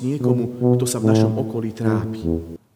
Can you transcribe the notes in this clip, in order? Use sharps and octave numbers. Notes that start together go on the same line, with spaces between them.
B2
B2
A2
A2
E2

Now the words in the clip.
niekomu, kto sa v našom okolí trápi.